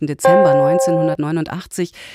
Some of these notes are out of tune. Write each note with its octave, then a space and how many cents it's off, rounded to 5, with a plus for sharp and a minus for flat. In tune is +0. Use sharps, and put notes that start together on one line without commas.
C5 +30 G5 +0